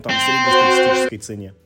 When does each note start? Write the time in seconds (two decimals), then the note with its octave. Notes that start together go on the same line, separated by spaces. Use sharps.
0.10 C4
0.45 F#4 C5